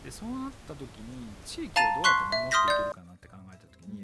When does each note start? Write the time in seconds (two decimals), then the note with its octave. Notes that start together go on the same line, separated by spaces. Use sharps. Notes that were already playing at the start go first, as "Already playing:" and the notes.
1.76 F5 A5 A#5 A6 D#7
2.04 C6 C#6 F#6 B6 C7
2.32 E5
2.51 C6 D#6 F6 G6 A#6 B6
2.68 D5 G6